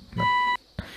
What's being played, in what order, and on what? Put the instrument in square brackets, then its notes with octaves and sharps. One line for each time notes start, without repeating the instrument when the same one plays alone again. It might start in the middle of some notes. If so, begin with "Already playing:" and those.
[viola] B5